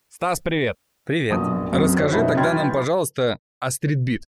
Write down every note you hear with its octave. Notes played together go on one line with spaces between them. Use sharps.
A#1 F#2 B2 D#6
F#2 F#3 C4
C#5
B2 F#3 B3 D#4 E4 F#4
G5 B5 C6 F6 G#6 A6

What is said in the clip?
Стас, привет. Привет. Расскажи тогда нам, пожалуйста, о Streetbeat.